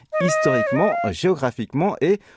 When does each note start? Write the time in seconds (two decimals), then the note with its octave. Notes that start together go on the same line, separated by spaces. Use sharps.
0.13 D#5
0.21 C#5
0.28 D#5
0.67 C#5
0.76 D#5
0.92 F5